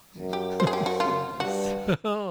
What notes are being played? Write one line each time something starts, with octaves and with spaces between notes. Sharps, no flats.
F#2
G4
C5
G#4
G4
F#4
F4
G2 F#4